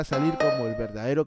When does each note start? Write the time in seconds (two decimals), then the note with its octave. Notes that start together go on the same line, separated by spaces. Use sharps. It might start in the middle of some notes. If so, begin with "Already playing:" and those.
0.13 C4
0.40 D#5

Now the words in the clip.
a salir como el verdadero